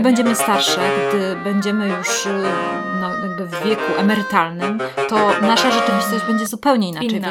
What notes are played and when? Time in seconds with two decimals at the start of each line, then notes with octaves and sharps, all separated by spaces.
0.13 F5
0.26 C3 D#5
0.39 C#3
0.53 C#3 F5
0.67 C3 D#3
0.80 C#3 C#5
0.94 G4
1.07 G4
1.21 F4
1.35 G4
1.61 F4
1.89 F3 G#3 G4
2.03 G3 A#3 A#4
2.17 C5
2.26 F3 G#3
2.31 C#5
2.43 C#3 F3 D#5
3.52 F3
3.61 D#3
3.70 C#3
3.77 C3 D#3 C5
4.07 C5
4.62 C#3
4.80 C3
4.98 C#3
5.16 C3 D#3 D#5
5.29 C#3 F3
5.35 D#5
5.43 D#3 G3
5.57 F3 G#3
5.64 C4
5.70 A#3 C#4 D#5